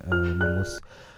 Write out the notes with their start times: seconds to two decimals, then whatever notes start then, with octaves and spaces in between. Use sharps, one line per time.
0.12 F4 F6
0.41 G#4 D5 F#6